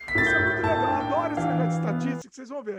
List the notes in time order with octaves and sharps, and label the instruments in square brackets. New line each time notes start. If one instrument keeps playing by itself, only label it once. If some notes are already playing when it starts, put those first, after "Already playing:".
Already playing: [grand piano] C7
B6
[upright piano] A2 [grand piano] A6
[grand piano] G6
[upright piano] A2
[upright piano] A2 [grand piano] A5
[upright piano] D4
[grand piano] G5
[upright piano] D4
[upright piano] E3 [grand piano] F5
[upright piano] E3
B3